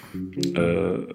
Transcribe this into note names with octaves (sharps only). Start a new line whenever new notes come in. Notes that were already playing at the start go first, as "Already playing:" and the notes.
F#2
C#3 F3
A2 F5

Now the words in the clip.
eh,